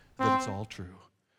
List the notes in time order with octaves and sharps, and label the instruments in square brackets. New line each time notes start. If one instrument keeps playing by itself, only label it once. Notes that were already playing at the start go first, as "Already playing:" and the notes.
[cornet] C4